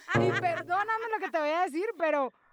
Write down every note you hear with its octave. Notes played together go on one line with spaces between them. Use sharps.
A#2 C#3